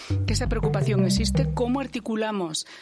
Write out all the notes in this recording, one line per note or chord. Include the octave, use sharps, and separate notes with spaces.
G2
G1
G1
D3
C3
G3
C2
D#3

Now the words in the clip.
que esa preocupación existe. ¿Cómo articulamos